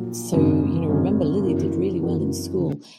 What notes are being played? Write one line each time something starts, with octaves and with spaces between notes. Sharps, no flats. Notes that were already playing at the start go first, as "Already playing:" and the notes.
Already playing: A#1 A#2 F#3
G#1 F#2 C#3 F#3 C#4
G#1 F#2 C#3 F#3 C#4
F#2 E3 B3 F#4 A#4
F#2 E3 B3 F#4 A#4
C#3